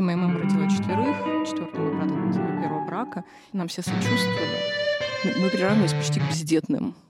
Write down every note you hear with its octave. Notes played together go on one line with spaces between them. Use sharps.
F3
D3
G3
G3
G#2
D4
B4
D#4
G#2 C#4 F#4 A4
D2 F#3 D#4 B5
G2 A#2 D3 F#3 E4 F4
D3 D4 F#4 G4
G#5 A5
A2 F#3
B4
D5
C5
D3
C#3